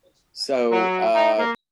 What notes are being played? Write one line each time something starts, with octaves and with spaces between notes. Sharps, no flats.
F#3
D#4
A#3